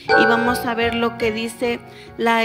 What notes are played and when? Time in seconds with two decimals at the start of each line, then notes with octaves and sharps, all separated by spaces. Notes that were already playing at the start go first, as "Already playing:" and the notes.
0.09 A4 B4 C#5 G5 F#6 G6